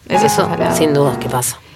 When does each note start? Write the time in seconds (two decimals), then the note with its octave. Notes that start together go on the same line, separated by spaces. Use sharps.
0.14 G#2 D#3 G#3 G#5
0.60 B2 A#3 E4 E5
1.06 C#2 B2 A#3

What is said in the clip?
Eso es sin dudas que pasa.